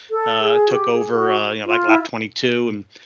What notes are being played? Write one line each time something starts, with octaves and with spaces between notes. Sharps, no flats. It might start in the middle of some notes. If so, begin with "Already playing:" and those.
A4
G#4
F#4
G4
G#4
F#4
F4
E4